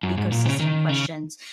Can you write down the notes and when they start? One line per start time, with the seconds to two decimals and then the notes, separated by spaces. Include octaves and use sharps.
0.03 F#2
0.18 G#2
0.32 A#2
0.46 C#3
0.60 D#3
0.89 C#3